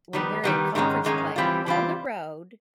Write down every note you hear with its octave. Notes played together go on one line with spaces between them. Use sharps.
D#3 G3 B3
D#3 G3 B3
G#2 D#3 G#3 C#4
G#2 D#3 G#3 C#4
E3 G3 C4 F4
E3 G3 C4 F4